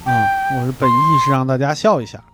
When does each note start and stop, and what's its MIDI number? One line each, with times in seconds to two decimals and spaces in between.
0.06 0.58 79
0.82 1.31 84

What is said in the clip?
啊、我是本意是让大家笑一下。